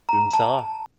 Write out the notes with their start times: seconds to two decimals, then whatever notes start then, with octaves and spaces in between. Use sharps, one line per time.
0.09 A#5
0.33 A5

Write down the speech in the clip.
de Misara.